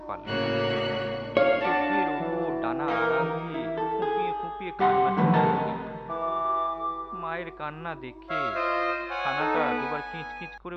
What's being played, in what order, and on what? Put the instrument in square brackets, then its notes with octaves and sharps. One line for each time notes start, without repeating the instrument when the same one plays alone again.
[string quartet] A2 C#3 A#3 F#4 C#5 F#6
[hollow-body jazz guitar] C#5 [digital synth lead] F5
[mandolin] D4 F#4 [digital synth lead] A5
[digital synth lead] E3
[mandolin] A#3 D#4 A#4
[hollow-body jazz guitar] E4
A4
G#4
G2 G4 F#5 A#5 C6
D3 D#3 F3 F#3 A3 B4
C3 A#4 D#5 A5 A#5
[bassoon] E3 [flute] D6
[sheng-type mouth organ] C#5 E5 F5
F4 C5 D#5
C#5 F#5 G#5
D#4 A4
B3 B4
G#5